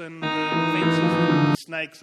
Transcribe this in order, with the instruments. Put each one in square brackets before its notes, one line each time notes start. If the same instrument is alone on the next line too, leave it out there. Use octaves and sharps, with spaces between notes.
[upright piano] D#3 [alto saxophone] D#4
[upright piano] E3
E3
F3
E3
D3